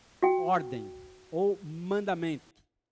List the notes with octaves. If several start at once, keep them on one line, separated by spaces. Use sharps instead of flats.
F#4 G5